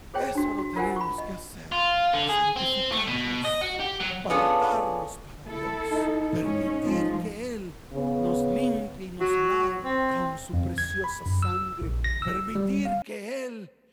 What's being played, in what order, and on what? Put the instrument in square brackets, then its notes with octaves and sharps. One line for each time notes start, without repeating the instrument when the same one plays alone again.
[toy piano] G#4 C5 C#5 G5
D4 F#4
F#4
F4 A#4 C5 F#5 G#5
B5 C#6
D#5
[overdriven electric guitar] F4
D3
G#4
C4
A3
B2
D#5
F#4
G4
F#3
[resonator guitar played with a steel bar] B3 C#4 D4 F4 G#4 A4
[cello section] E4 A4
[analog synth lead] D#4
[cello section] G#2 C#4
F3 G#3
[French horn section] C#3 B3
[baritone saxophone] F#3
C4
[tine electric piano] F2
G#6
B5
F#2
E6
A#1
A#6
E6
G3
F5